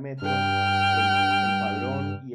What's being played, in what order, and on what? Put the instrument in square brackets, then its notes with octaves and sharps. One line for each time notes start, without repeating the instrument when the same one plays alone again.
[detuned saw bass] G2 [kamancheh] G5 F6